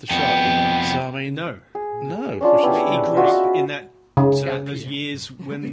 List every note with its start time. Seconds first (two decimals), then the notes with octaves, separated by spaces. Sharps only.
0.11 F2 B3 G5
1.75 G#4
2.41 C#4 D4 F4
2.63 B3 E4 G4 G#4
3.17 F4 F#4 D#5 E5
4.17 C#3